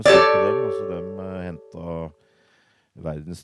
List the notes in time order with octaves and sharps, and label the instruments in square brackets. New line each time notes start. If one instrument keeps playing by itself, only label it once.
[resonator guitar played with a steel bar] G4 A4 C#5 D5